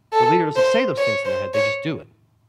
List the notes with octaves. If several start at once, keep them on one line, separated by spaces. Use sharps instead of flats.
A4
C5
C#5
C5
C#5